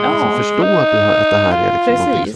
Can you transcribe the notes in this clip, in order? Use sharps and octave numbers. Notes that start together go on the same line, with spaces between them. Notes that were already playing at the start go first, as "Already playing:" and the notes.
Already playing: G#3
D#4
F4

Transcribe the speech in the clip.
Ja. Liksom, förstå att, du att det här är liksom någonting Precis.